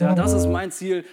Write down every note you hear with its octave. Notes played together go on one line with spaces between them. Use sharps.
F3
F#3
F3
F2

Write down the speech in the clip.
Ja, das ist mein Ziel